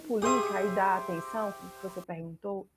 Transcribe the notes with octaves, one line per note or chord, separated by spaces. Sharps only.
G4 G#4 C5 E5 D#6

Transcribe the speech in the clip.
política, aí dá atenção, que você perguntou,